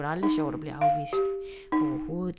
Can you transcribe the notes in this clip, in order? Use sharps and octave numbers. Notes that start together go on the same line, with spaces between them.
D#4
F5
G4
D#4